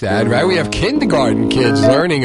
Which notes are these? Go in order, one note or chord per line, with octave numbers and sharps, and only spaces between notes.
G#2
A1
C#3 G6
E5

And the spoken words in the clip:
that, right? We have kindergarten kids learning